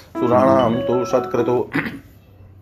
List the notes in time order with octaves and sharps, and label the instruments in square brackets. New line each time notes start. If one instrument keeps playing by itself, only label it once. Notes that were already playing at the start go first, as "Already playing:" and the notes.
[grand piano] E4
G#2
E3
F#7
C#5
E6
F#4
E4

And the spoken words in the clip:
सुराणां तु सत्कृतु।